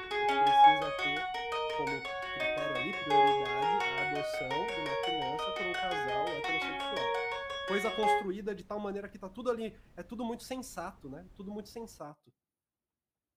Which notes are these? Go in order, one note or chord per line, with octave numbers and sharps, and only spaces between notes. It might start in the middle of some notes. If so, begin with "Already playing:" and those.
Already playing: F#4
G#4
C#4
G#5
C#5
D#5
F#4
F#5
A#4
D#5
A#4
F#5
C#5
F#4
D#4
C#5
F#4
C#5
G#4
C#5
G#4
A#4
F#4
F#5
D#5
F#5
A#4
C#5
A#4
F#5
A#4
D#5
F#4
F#5
G#4
D#5
A#4
F#4
C#4
C#5
A#4
F#5
C#5
C#5
F#4
C#5
G#4